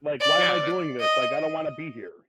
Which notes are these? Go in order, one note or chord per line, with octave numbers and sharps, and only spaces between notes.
D5
D#5